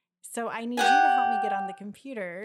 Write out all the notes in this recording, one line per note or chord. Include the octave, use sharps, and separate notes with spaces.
G4 F#5 G#5